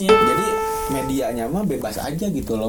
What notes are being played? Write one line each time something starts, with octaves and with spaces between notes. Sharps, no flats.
A4